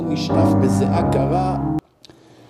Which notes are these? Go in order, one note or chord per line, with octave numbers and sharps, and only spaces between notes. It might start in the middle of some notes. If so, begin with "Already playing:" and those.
Already playing: G1 G2 E3 G3 B3
G#1 G2 G3 A#3 C#4
C#2 C#3 G#3
D#3